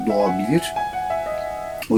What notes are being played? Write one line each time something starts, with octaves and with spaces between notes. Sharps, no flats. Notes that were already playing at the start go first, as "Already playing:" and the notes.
Already playing: F#5
E5
G#5
F#5
G#5
F#5
E5
D#5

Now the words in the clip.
doğabilir. O